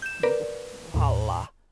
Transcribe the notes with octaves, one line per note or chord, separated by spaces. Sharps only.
G6 E7
A#4 B4 D5
D#2 A2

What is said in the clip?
niin kuin hallaa,